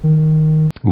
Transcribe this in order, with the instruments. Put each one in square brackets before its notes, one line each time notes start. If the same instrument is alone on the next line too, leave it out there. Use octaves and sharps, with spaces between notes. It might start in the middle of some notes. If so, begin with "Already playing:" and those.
[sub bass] D#3